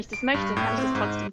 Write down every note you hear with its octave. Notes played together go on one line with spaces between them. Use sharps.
D7
G2
A2
C4
G#2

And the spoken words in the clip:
ich das möchte, kann ich das trotzdem